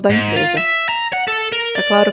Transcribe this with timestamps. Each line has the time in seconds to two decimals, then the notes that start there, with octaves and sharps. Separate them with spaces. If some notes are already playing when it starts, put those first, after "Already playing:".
0.10 G#2
0.36 F4
0.57 E5
0.89 A#5
1.13 F#5
1.28 A4
1.52 A#4
1.75 D5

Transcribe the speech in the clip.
da empresa. É claro